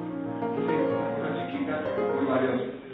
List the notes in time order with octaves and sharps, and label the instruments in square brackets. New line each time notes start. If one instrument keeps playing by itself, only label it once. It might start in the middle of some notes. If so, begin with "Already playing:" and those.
Already playing: [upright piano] A#2 F3 A#3 C#4 [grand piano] D#4
[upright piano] C#4
A#2
A#3
[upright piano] F3 [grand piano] G#4
[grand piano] A#4
[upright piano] C#4
[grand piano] C5
[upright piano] A#2 [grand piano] C#5
[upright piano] A#3
F3
F4
G2
C4
[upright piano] G3 [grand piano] C5
[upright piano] F4 [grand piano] G#4
[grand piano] A#4
[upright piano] G2
C4